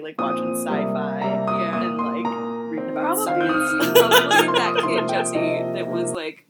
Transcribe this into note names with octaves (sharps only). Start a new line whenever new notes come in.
A#2 F3 C4 D#6
C3 G3 A#3
C3 G3 A#3 A#5
D#6
A#2 A#3 D#6
C6
A#2 A#3 A#5
D#3 C4
D#3 C4 F5
G6
D#6
F6
F6
C3 F3 A#3
F6
C3 F3 A#3
C6
D#6
C3 F3 A#3 C6
G5
C3 F3 A#3 D#5
C3 F3 A#3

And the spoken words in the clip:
like watching sci-fi Yeah. and like reading about probably science. probably that kid Jesse that was like